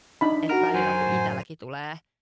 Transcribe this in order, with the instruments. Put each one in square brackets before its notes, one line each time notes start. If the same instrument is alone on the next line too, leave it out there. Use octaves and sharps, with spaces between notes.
[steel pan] D4 D#4 B5
[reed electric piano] F#4 F#5 F6 [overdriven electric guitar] A#4
[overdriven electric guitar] F#2 [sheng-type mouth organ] C5 G#5
[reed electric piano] A2